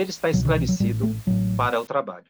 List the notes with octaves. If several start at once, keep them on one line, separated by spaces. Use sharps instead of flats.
C2 B2 F#3
D3
E3
F#3
A1 A2 G3
A3
A1 A2 F#3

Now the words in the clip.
ele está esclarecido para o trabalho.